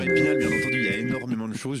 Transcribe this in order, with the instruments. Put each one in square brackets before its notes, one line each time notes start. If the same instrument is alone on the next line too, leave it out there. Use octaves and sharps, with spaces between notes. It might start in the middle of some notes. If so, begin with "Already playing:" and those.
[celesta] D#4 G4 C5 G#6 C7
B6 D7
D7
G#6 C7